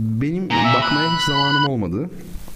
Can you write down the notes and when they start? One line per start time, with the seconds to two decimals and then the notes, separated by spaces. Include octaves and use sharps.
0.50 A#2 A#5
0.64 E5
0.82 B5 F#6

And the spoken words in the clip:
benim bakmaya hiç zamanım olmadı